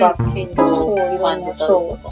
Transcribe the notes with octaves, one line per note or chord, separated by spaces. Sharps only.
D2 A#2
C#4 D#4 E4 G#4
G5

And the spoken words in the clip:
か、振動そう、いろんな、そう。